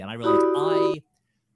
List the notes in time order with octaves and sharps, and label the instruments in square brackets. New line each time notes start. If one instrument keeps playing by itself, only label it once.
[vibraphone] E4 F#4 G4 D5 B5 D#6